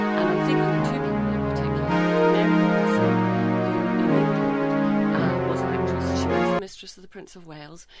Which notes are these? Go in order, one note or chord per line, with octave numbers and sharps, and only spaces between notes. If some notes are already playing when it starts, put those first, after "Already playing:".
Already playing: D#3 G#3 D#4 F#4
D#2 C#3 G#3
F3 G#3 D#4 A#4
A#2 F#3 A#3 D#4
D#3 G#3 C#4
F2 C3 F#3
F3 A#3 F4 G#4 C#5